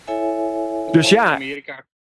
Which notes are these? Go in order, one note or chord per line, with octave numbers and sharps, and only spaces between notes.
E4 A4 C#5 E5 G#5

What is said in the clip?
Dus ja. Amerika